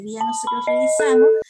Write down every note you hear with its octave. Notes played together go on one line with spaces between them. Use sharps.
A5
B5
D#5
A4